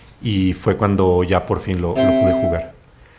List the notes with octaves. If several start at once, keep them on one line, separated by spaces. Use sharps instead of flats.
C3 E5 G5 C6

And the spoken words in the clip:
y fue cuando ya por fin lo, pude jugar.